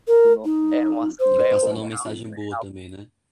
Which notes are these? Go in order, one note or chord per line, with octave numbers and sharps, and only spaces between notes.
A#4
D#4
C5